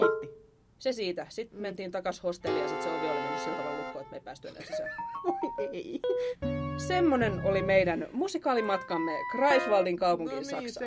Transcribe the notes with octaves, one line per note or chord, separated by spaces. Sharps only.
G#4 A4 D#5 C6 F6
C4 F#4 G#4 A4 D5 F5
D#5
A6
A#5
C#6
G5
A#5
C#5
B4
E2 D3 B3 C#5
A1 E2 G2 C3
C5
B5
F4 C5 D#5